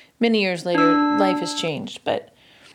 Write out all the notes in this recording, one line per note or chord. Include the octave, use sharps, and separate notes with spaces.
D4 E6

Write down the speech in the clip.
many years later, life has changed, but